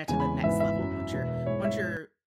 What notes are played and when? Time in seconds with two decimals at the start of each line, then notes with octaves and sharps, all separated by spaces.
0.08 E2 C#3 E3 G#3 C#4 G#5
0.20 B5
0.43 G#1 G#2 E3 B3 E4 E5
0.60 E5
0.78 F#2 F#3 E4
1.12 E1 E2 B2 B3
1.46 G#2 G#3 B3 E4 C#5
1.64 E5